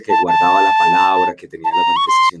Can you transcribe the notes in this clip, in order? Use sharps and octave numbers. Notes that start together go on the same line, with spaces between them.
A5
A5
A5
A#5
C#6
C6